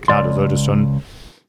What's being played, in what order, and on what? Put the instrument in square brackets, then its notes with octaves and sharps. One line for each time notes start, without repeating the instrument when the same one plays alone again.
[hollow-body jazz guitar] C#2 C3 D5 C6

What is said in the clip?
Klar, du solltest schon